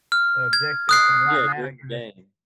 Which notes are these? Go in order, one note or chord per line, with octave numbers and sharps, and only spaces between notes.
F6
G#6
D#6 F#6 C7